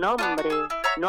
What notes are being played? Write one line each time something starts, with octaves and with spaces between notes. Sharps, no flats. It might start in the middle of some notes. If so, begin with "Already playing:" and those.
B3 D4 F4
F#4
G#4 E6
E4
C#5 E5 F#5 A#5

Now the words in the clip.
nombre no